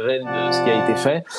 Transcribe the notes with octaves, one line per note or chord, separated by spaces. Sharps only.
C3 F3 F4 D5 F#5 A5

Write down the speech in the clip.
veine de ce qui a été fait.